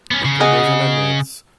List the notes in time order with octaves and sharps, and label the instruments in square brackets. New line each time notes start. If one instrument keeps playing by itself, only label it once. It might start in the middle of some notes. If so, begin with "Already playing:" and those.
[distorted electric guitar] B3 C#4
C#3
[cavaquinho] G#4 D#5 F#5